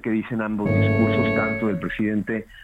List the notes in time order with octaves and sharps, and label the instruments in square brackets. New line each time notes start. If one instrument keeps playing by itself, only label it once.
[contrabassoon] F#1 [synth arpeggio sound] G#2 D#3 [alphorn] A3 [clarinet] C#5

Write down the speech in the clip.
qué dicen ambos discursos, tanto del presidente